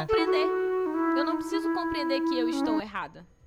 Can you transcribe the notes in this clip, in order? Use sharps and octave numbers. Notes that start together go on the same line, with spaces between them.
A4
E4
F#4
D#4
E4
D#4
E4
E4
C#4
D#4